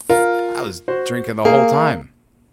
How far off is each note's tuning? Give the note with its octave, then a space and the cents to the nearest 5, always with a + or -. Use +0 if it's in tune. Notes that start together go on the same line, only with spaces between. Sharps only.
F4 +5 A#4 +0
F#4 +0 C5 +0
A#3 -15 G#4 +0